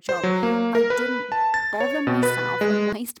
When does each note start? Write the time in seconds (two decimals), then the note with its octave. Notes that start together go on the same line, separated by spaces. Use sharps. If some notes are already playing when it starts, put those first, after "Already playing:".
0.09 C5
0.23 F#3
0.43 A#3
0.75 A#4
0.90 B4
1.32 A5
1.54 A6
1.80 C#5
2.07 B2
2.23 B4
2.61 G#3